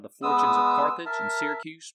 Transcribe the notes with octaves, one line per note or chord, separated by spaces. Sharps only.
G#3 B3 D#6 E6
A#4 E5 A5